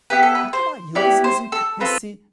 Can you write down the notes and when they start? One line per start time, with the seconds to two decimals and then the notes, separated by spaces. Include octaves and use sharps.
0.10 B3 E4 G4 B4
0.23 A4
0.35 B4
0.53 C5
0.95 B3 E4 G4 D5
1.24 C5
1.52 A4
1.80 C4 F4 A4 B4